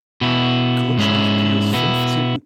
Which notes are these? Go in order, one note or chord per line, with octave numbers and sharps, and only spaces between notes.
B2 B3 E4
G#2 G#3 C#4 E4
B2 B3 E4